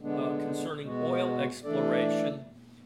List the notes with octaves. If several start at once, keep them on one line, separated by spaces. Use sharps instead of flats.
D3 G#3 B3 D4
B2 G#3 B3 F#4
E3 A3 D4 A4 D5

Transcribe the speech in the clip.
uh, concerning oil exploration,